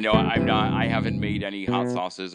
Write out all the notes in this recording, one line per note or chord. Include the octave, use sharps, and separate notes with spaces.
E2 C#3 F#3 A3
F1 G2 C3 E3
B2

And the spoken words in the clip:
know I'm not, I haven't made any hot sauces